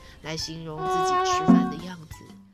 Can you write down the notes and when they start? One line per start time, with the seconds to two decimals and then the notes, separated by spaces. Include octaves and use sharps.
0.80 F#4
1.48 F#3 A#3 C4